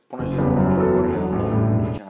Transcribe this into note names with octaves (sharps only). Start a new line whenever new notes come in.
F#1
E2 C#3 G3 B3
F#2
E3 B3 F#4 A4
E2
D3 F#3
A1
A2 G3
E1